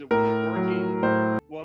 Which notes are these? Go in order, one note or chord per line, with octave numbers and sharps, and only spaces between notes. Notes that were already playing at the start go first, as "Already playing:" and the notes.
A2 A#4
F#3
A2 C5